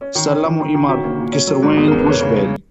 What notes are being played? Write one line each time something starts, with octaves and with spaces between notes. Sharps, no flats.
C#4
D#3
C#4
D#3
D#3
D#3
C#4 F#4
A#3
A#2
C#4
F#3
G#2
E2 G#4
E2 A#4
B4
E2 C#5
C#3
C#3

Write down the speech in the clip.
سلموا إمارة كسروان وجبال